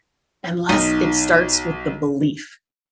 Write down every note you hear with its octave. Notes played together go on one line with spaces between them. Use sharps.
B1 D#4 A#4